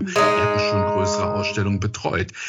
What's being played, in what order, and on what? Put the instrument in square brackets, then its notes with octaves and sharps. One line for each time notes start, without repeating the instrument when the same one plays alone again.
[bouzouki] G#3 D#4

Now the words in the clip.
Mhm. Die hatten schon größere Ausstellungen betreut.